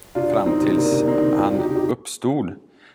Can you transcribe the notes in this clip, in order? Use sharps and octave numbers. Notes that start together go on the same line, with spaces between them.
C3 D4 F4
C3
D#3 C4 D#4
C3
C3 A#3 D4
C3
D4
D#3 C4 D#4
C3
C3 D4 F4
C3
D#4 G4
C3
G4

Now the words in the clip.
fram tills han uppstod.